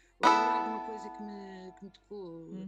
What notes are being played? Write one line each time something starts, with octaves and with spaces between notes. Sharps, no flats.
B3 E4 A4